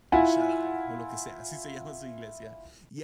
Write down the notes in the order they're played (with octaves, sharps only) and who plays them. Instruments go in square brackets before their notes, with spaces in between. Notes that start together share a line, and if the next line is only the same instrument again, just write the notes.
[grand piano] E4 F4 F#5 G#5